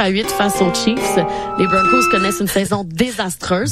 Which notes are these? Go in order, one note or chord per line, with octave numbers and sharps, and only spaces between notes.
G4 B4 C#5
A#3 C5
G3 G#3
E6
F4